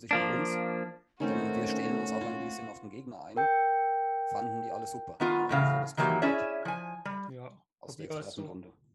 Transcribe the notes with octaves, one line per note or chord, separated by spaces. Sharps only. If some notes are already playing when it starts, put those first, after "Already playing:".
F3 A#3 D4
D#3 A3 C4 C#4 F#4 C5
F4
A#4 G5 G6 C#7
D#3 B3 F4
E2 A2 C#3 F5
D#3 E3 F#3 A#3 G4
C#4 E4 G#4 C#5 D5 E5
F3 G#5
G3